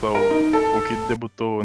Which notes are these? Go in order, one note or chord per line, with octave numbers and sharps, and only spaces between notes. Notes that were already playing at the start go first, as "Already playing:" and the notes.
A#4
D#4
A4